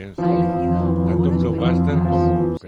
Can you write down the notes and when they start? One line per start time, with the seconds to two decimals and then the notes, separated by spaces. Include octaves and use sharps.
0.18 E3 F3
0.34 F2
0.49 F2
0.64 F2
0.81 E3
0.97 F2
1.11 F2
1.27 E3
1.43 E3
1.58 F2
1.73 F2
1.89 F2
2.05 E2 F3
2.20 E2
2.35 E3